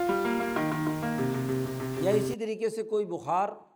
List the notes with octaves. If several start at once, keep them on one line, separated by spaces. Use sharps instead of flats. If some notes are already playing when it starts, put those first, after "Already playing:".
Already playing: F4
G3
A#3
A#3
D#3
D#3
D#3
A#3
C3
C3
C3
C3
C3
C3
C3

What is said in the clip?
ہے۔ یا اسی طریقے سے کوئی بخار